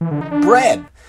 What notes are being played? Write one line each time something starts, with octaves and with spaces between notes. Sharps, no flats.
E3
D3
D#4
D4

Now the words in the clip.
bread.